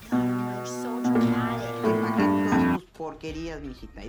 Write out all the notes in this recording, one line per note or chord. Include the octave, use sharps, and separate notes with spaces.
B2
B2
A#2
A2
G2
F2